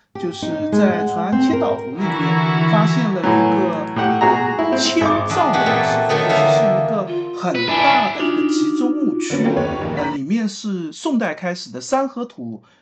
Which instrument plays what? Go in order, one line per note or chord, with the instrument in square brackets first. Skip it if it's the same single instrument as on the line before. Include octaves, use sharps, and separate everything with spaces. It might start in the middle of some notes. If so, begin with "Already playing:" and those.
[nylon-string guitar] G4
D#4
G#3
F#5
C4
A#4
[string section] D3 E3 E4 F#4 A#4
[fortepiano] A2 E3 F#3
A2 G4 F#5
F#4 G#4 A#5
E4
C4
G#1 D6
[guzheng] E2 D4
G#3 B3 F#4 G4
A#2 A3 C4
D#3 F#3 A3 B3
E2 D3 A#3 F4 E5 A#5
[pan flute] F4
[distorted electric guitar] B4
[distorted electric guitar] D4 E4 [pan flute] G#5
[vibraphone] D4 D#4 F4 F#4
[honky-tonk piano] D3 F#3 A#3 B3 C#4
A3 B3 C#4 F4 A#4 G5
D#2 B4 C#5
A#1 D#3 A#3
A#5 B5 B6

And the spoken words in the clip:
就是在淳安千岛湖那边发现了一个嗯迁葬的一个习俗，就是是一个很大的一个集中墓区，呃，里面是宋代开始的山和土